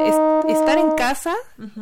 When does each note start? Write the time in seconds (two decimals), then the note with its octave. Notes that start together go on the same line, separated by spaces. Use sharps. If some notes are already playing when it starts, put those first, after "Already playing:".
Already playing: D#4
0.44 D#4